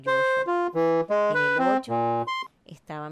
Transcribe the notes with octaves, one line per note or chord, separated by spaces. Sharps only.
C5
F4
E3
G#3
B4
C4
A#2
C6